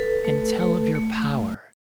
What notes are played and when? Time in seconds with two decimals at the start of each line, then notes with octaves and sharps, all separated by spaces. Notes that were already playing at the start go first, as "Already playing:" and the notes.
Already playing: A4 B4
0.25 A3
0.60 A3
0.95 A3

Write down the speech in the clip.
and tell of your power